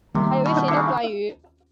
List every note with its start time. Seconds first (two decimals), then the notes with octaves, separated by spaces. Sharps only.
0.14 C3 D#3 G3 A#3
0.46 B2
0.68 D3
0.77 C#3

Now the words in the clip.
还有一些就关于